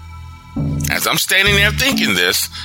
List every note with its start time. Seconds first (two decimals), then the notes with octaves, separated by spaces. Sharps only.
0.56 E1 E2 D3 A3 C#4
1.47 D2 D3
1.92 A3 C#4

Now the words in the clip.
As I'm standing there thinking this,